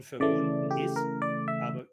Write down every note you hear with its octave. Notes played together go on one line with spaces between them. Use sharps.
C#3 E3 A3 D5
G4
A#4
D5
E5